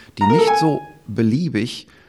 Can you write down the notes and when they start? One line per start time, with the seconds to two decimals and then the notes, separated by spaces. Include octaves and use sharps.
0.21 A#5
0.30 A#4
0.38 A4
0.47 G#5